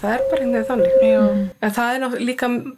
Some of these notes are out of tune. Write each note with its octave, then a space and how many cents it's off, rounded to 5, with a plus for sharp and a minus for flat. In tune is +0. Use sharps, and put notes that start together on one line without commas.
C5 +45
C5 +20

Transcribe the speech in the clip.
Það er bara einhvern veginn þannig. já, En það er líka